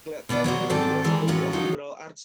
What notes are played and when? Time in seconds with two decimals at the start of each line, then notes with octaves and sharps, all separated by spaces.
0.29 B2 B3 D4 B4 D5
0.44 F#3 A#3 F#4 C5
0.70 G#2 D#3 C4 A4 D5
1.04 E3 G3 G#3 G#4 A#4
1.28 A2 F#3 C#4 F4
1.53 F3 F#3 D#4 F4